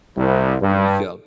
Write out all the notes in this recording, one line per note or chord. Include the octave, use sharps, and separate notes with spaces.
C2
G2